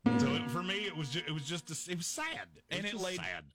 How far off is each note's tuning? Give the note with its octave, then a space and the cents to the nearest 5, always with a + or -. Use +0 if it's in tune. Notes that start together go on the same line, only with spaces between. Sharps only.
A#3 +45